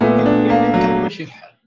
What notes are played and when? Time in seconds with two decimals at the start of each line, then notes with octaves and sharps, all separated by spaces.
0.01 A#2 A3 B3
0.26 D4
0.50 A#3
0.74 F#3